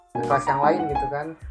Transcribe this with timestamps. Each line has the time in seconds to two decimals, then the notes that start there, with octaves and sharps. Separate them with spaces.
0.15 B2 A#3 D4 G#5
0.31 D6
0.47 A#5
0.63 D#3 G#3 D4 G#5
0.79 F#5
0.95 G#5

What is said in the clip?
kelas yang lain gitu kan.